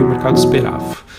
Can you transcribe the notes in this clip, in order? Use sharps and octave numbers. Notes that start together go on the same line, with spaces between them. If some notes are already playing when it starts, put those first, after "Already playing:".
Already playing: E2 B2 F#3
E2 B2 F#3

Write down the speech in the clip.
o mercado esperava.